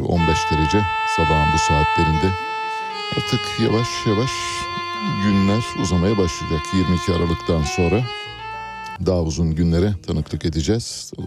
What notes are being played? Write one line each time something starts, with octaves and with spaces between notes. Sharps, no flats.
A4
A4
G#4
F4
F4
F#4
G#4
A4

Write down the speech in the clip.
15 derece sabahın bu saatlerinde. Artık yavaş yavaş günler uzamaya başlayacak. 22 Aralık'tan sonra daha uzun günlere tanıklık edeceğiz.